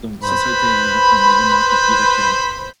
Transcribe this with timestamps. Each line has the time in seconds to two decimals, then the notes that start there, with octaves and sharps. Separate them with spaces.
0.24 B4 C5 B5